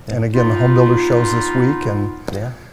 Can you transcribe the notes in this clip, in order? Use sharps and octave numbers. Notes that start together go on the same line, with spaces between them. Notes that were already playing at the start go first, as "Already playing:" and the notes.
B3 D#4 F4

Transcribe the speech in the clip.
And again, the home builder shows this week, and yeah.